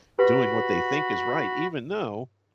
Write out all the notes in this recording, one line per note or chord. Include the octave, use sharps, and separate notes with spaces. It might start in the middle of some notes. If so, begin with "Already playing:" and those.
F#4 G4 B4 B5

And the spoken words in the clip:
doing what they think is right even though